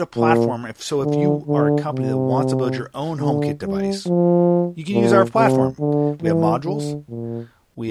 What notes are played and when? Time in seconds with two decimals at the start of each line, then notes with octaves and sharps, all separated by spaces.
0.17 A#2
1.04 D3
1.47 D3
1.90 C3
3.20 D3
3.63 G3
4.06 F3
4.93 A#2
5.36 C3
5.79 D3
6.22 E3
6.65 D3
7.09 A#2